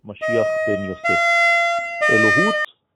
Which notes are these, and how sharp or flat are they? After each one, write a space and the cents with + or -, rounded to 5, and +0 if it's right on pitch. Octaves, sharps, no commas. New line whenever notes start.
D#5 +20
F5 -35
D#5 -40